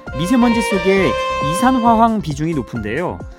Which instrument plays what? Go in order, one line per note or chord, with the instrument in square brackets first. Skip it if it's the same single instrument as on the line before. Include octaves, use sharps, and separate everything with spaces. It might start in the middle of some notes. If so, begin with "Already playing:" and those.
[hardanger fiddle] C5
A#4
D5
C5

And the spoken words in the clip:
미세먼지 속에 이산화황 비중이 높은데요.